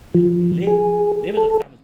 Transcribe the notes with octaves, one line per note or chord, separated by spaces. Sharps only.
F3
G#4
A4